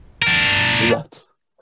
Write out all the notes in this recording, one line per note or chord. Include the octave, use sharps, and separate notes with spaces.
D4 A#4